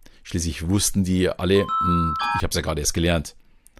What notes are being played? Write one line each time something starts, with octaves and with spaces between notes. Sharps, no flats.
C6
E6
G#5 A#5 D6 G6 G#6 G7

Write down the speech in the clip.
Schließlich wussten die alle, hm, ich habe es ja gerade erst gelernt,